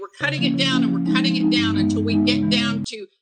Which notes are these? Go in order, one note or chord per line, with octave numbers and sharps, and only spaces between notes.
C#3
F3 A#3 C#4 E4
C#3
F3 A#3 C#4 E4
F3
G#3 C4 D#4
F3
G#3 C4 D#4
G2
E3 G#3 B3 D#4
G2
E3 G#3 B3 D#4
C#3
E3 G#3 B3
C#3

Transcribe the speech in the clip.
We're cutting it down and we're cutting it down until we get down to